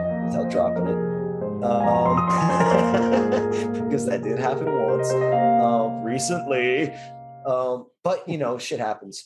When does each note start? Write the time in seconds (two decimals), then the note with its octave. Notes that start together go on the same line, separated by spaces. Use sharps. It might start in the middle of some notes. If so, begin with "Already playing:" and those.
Already playing: F2 D#5
0.10 A#3
0.32 A#2
0.44 C5
0.53 F2 D#5
0.65 D#5
0.76 F2 A#4
0.86 G#4
0.97 C3
1.19 C3
1.40 G#2 C5
1.63 G#2 F5
1.80 G#5
1.84 F2 A#5
1.95 A#5
2.05 F2 C6
2.17 D#6
2.28 F2 C6
2.38 G#5
2.49 F2 C5
2.60 A#4
2.71 A#3 C5
2.92 A#2 A#4
3.14 G#2 G#4
3.36 G#2 A#4
3.51 G#4
3.57 A#3 A#4
3.80 A#2 A#4
4.01 C3
4.23 C3 G#4
4.45 C3 A#4
4.66 C3 A#4
4.88 C3 C5
4.99 D#5
5.10 C3 C5
5.21 D#5
5.32 A#3 F5